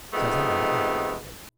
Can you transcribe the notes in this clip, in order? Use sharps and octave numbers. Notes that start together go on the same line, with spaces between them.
C3 D#3 F3 G#3 A3 B3